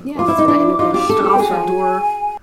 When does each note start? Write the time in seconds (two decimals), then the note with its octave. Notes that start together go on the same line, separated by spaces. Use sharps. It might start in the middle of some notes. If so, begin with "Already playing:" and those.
0.18 F4 D6
0.28 E4
0.38 D#4
0.48 D4 E4
0.79 D#4 F4
0.94 F4 G4
1.09 G4 A4
1.24 G4 A4 G5
1.39 F#4 G#4 G#5